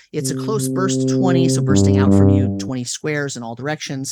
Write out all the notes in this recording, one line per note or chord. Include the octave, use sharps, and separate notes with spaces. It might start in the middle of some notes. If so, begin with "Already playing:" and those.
C3
C3
G2
G2